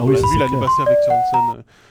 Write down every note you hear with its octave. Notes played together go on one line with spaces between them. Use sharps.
G4
B5
C6
D5
F#5
A#5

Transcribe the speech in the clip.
Ah on l'a vu l'année passée avec Sorensen euh,